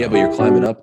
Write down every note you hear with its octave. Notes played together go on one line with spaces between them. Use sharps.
E4 G4
B2 D4 F#4